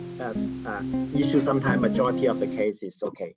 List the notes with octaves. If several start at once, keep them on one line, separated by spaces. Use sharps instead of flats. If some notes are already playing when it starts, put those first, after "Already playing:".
Already playing: C3 F3
C2 G#3
C3
C4
C4
C#4 D#4
C#3 G3
G#3
A#3
F3 C4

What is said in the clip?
as uh, issue, sometimes majority of the cases okay.